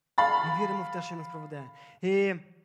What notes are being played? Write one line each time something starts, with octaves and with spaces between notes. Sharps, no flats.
F5 B5 A6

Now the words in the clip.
Ми віримо в те, що нас проведе. І